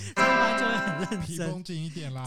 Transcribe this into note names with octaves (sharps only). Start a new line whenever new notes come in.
G3 C4 E4 G4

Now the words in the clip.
上班就会很认真，皮绷紧一点啦。